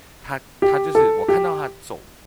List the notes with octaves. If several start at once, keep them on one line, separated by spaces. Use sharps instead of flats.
G4
A4
G4